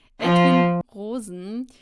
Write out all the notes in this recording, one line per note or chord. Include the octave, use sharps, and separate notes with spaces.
F3